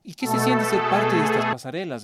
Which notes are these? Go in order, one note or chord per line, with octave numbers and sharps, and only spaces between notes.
B2 A3 A4
G#4